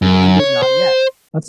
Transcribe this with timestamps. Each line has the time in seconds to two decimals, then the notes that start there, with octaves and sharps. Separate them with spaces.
0.02 F#2
0.40 C#5
0.63 C5